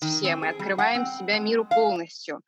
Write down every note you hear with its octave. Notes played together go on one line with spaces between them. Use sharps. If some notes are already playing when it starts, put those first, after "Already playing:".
D#3
C4
G#4
G3
F#5
C4
G#3
F5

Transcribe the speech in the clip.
все, мы открываем себя миру полностью.